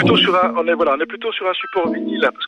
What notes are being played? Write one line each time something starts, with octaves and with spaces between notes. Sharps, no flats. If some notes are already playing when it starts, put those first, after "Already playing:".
F3 F#3 B3 C#4 D4 F4
A#3
E6 G6
A3 B3 D#4 E4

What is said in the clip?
plutôt sur un, on est voilà, on est plutôt sur un support vinyle hein, parce